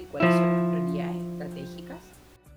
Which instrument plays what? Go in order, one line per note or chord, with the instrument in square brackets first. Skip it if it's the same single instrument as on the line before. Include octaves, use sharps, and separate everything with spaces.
[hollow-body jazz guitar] F3 E4